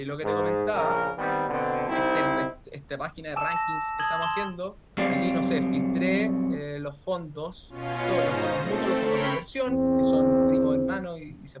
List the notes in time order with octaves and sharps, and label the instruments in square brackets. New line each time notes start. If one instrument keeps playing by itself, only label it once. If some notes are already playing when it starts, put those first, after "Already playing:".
[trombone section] G#2
A#1 C#3 A#4
D#3 G3 B3 C4
B2 D3 B3 C4
C2 C4 D#4 E4
[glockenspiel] G#5 A5 D6 E6 E7
A5 A#6
A5 D#6 G#6 F#7 G7
A5 C6 E7 G7
[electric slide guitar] F#3 G3 C4 G4 D5 F5
[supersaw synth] B2 C#4 F4
G#2 D#4 C5 A#6
A3 C4 A4
A#4 C#5 G5 B5 C6 B6
[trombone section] E2 C4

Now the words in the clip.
Y lo que te comentaba, este, este, esta página de rankings que estamos haciendo, aquí, no sé, filtré eh, los fondos, todos los fondos mutuos, los fondos de inversión, que son primos hermanos y, y se